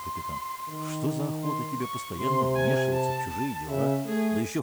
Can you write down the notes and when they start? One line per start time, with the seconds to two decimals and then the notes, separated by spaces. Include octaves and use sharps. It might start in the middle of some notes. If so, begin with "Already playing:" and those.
Already playing: C6
0.69 D#3
1.43 C6
1.81 C#6
2.18 C3 C6
2.56 G#5
2.94 A5
3.31 A5
3.68 C#3 E5
4.06 A3 G#4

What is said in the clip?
капитан. «Что за охота тебе постоянно вмешиваться в чужие дела, да еще